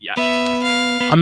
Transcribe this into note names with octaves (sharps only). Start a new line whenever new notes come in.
B3 E5
F5
B3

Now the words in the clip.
yet. I'm